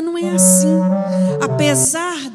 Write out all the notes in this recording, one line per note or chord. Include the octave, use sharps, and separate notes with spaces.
G3
F#3
F#3
G3
F#3
D3
C3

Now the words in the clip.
não é assim. Apesar